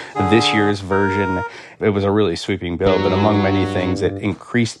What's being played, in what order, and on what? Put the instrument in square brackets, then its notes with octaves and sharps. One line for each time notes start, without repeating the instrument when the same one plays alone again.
[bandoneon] D3 G#4
A#4
[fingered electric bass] G2 [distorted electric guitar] F#3